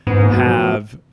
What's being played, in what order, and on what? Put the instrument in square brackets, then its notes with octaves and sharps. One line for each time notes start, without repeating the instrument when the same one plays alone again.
[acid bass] G#2 [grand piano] B3
[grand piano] A#3
F#3
F3